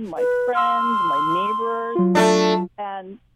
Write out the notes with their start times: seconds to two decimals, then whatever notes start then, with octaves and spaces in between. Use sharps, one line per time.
0.17 B4
0.55 C6 E6 F6
1.95 F#3 F4
2.15 A3 D4 A5